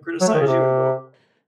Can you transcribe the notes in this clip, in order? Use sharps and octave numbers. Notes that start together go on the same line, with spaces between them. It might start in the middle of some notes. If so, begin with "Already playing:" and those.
F#3
A3
D#3
C#3
C3